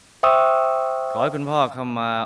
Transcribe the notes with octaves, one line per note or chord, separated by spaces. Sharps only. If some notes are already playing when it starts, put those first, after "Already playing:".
C5 E5 G5 C#6 D#6 E6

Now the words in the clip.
ขอให้คุณพ่อเข้ามา